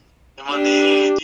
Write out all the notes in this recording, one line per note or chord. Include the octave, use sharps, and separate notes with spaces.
D4 G4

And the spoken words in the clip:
permanente.